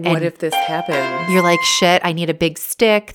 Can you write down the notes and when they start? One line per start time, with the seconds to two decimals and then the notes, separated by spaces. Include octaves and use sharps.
0.52 F5 G5
0.92 E4 F4 C5
1.19 C6